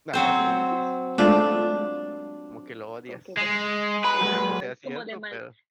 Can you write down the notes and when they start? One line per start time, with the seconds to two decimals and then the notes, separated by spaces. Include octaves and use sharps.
0.13 F#3 C4 C5
1.18 G#3 A3 D4 F4
3.37 G#3
4.05 B4 B5
4.21 F#3 G#3